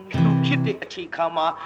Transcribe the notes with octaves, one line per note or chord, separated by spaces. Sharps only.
C3 E3